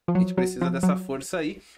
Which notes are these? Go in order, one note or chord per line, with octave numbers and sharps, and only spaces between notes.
F3
F#3
F#3
F3
F#3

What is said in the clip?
A gente precisa dessa força aí.